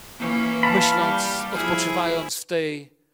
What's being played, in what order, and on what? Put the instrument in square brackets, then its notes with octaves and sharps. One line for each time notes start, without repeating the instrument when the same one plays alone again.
[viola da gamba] E3 A#3 C#4
[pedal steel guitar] F5 A5 B5
[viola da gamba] G3
F3 E4 G#4